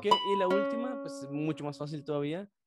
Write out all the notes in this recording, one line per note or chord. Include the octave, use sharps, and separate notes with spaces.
B5
C#4